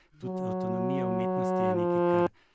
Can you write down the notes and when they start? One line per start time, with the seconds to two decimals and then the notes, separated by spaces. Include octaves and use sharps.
0.24 F#3
1.75 F3